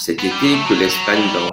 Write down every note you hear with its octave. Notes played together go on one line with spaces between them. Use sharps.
B3
G3
F#3
A3
F#3
F#3
G3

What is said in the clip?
cet été, que l'Espagne va en